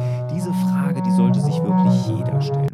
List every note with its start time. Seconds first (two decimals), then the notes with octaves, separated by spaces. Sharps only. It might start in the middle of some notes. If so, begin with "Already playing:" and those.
Already playing: B2
0.38 F#3
0.83 E3
0.94 F#3
1.27 B2
1.34 C#3
1.41 D3
1.49 E3
1.67 F#3
1.85 B2
2.04 A2
2.17 B2
2.31 C#3
2.45 C#3